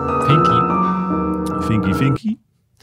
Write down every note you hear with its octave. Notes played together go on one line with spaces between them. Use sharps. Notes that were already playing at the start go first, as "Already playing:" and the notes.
Already playing: E2 C#3 A#3 D6 E6
D#6
D#6
F3 E6
E6
D#6
F#3 D6
D#2
E1 E6
F6
C#3 E6